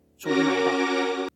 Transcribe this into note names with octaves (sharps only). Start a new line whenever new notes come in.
C#4 F#4 A#4 D6 A#6